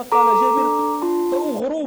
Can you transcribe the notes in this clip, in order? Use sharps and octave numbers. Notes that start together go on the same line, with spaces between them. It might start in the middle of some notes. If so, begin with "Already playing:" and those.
A4 A#5 D6
A4
D4
D4
F4 A5 C6
D4